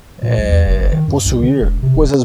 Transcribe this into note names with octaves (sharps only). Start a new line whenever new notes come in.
A#2
B1
E2
F1
G1
D#3
F#2
C2
D3
E1
C3
D1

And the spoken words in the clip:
é, possuir coisas